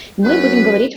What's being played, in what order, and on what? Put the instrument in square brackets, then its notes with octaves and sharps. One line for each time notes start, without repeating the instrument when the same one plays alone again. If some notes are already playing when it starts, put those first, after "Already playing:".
[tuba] F#2 [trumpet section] B4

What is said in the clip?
Мы будем говорить